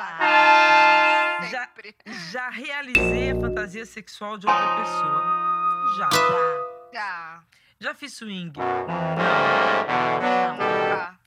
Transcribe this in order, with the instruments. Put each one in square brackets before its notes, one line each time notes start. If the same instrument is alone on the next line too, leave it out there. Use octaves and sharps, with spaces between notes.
[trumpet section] D#4 F4 A5
[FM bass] A#1 [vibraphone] F#4 D#5 [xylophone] E7
[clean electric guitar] F3 D#4 [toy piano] C#5 G#5 C6 [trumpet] D#6
[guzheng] F4 B4 E5 [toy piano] D6
[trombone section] F#2 B2
F2 E3
G#2 F3 G3 A3 A#3 C#4
E2 B2 D3
F#3 B3 D4
A1 B2 D#3 G3 G4 A4